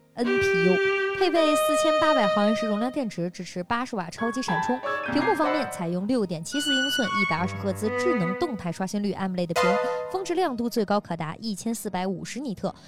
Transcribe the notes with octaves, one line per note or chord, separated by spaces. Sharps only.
G4
D#5
C#6 G#6
G5 A5 B5 G#6
C#5 D5 C#6 E6 G#6
C2 G6 D#7
A#5 D6 G6 G#6 C7
C5 D5 D#5 F#5 B5 E6
F#6
C#6
G2
B3
B4 D#5 F5 A5 C6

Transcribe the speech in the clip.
NPU，配备四千八百毫安时容量电池，支持八十瓦超级闪充。屏幕方面采用六点七四英寸、一百二十赫兹智能动态刷新率 AMOLED 屏，峰值亮度最高可达一千四百五十尼特。